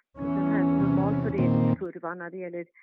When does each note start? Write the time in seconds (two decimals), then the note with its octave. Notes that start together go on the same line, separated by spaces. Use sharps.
0.17 E2 E3 C#4
0.80 C3
1.38 A#2 D#3 C4